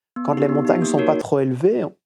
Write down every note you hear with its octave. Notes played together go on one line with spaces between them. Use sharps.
B3
D#4 G4
B3
D#4 G4
A#3
D#4 F#4 A#4 C#5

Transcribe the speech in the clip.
quand les montagnes ne sont pas trop élevées,